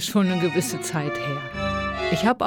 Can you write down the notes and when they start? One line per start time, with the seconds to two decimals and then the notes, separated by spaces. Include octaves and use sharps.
0.23 A2 F#5 A#5 D#6 A#6
0.66 F4 F#4
1.03 F4 D5
1.52 G1 C#2 G3 D5 E6
1.94 F#4 G#4 E5 F5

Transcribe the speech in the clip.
schon eine gewisse Zeit her. Ich habe